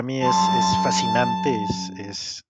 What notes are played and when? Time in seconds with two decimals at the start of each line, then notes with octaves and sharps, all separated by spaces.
0.22 F#2 G3 A5 C6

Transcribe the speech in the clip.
mí es, es fascinante, es, es,